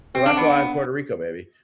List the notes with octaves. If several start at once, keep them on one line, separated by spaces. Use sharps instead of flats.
C4
D4
B3